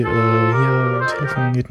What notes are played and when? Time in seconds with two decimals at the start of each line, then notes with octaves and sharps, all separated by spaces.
0.04 A#2 F4 A4
0.28 F3
0.51 A#2 G4 A#4
0.76 F3
0.93 D5
0.98 F2 A4 C5
1.06 D#5
1.10 A#4 D5
1.22 C3 D#3 G4 A#4
1.34 D#4 G4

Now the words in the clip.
äh, hier, Telefon geht